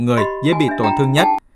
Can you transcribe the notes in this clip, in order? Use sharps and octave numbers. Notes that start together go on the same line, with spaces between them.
F#4 G4 D#5 B5 C6
F#4 G#5
D4 E5
D4 F4 G5 A#5
D#4 E4 G#4 F#5 G5 A5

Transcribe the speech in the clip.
người dễ bị tổn thương nhất.